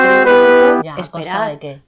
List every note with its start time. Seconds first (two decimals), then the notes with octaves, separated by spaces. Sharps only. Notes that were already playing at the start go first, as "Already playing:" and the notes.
Already playing: C4 F#4 C5
0.25 B3 E4 G4 B4